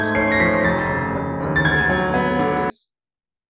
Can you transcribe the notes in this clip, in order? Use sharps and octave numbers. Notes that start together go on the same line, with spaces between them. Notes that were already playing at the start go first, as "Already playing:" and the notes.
Already playing: G#2 A3 G6 G#6
C#4 C7
A#6
F3 B6
F1 A6
C#3
F1
D#2
A6
D2 G#6
F#3
B3
D3